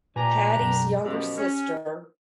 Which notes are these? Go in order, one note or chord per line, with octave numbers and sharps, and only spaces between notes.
A#2 D4 G4 B4 G#5 A#5
B1 F#2
F#2 B2 F3 G4
C#4